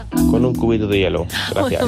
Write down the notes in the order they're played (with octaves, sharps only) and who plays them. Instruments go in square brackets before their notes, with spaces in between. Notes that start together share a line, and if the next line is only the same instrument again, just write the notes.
[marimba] E3 B3 D4 E4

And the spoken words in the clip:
Con un cubito de hielo. Gracias.